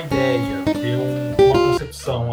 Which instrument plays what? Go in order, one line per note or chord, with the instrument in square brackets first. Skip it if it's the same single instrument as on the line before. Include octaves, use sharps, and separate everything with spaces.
[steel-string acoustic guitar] C#4
D#4
D4
G4
F4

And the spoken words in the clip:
ideia, ter um, uma concepção,